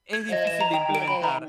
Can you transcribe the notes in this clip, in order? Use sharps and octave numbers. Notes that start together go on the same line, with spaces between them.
G#6
D#5
E7
A#5
G5
D7
B5
A#5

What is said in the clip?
Es difícil eh, de el fin implementar.